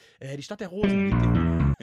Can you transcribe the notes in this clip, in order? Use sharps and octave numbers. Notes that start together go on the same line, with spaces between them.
G3
A#1
E2
C#2